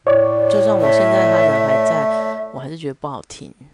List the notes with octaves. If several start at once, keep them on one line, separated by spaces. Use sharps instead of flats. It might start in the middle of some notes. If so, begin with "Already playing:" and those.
A2 C#5 D5
A3 E5